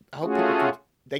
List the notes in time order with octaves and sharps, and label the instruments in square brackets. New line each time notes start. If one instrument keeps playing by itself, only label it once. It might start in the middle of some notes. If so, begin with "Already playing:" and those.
[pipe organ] A3 C#4 F4 F#4 G#4